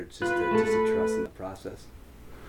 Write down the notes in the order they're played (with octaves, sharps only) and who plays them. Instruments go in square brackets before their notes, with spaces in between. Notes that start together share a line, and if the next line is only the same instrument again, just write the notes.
[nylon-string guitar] F4 [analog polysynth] B4
[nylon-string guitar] A3 A4